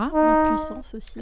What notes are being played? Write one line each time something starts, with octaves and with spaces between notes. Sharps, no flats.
D#4